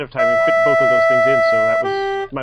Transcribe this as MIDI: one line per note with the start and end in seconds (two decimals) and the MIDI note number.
0.18 1.81 76
1.84 2.24 67